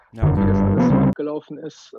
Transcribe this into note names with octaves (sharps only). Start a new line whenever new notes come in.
E1 F#2 D3 D#3
F#1 G2
C3 F3 A#3 B3
D2 C#3 G3 C4